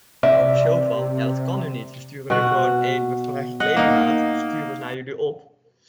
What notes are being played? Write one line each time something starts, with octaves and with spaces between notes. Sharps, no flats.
C3 D5 E5
B2 F#4
D#5 F#5
A#3 D#4